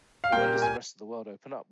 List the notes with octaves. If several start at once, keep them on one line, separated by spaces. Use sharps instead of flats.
F5
A#2 G3 A#3 G5
G#5